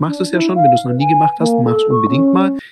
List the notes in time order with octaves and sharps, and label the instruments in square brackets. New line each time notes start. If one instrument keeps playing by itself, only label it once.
[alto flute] D4
E4
F5
B4
G#5
A#3
A4
C#6
C#4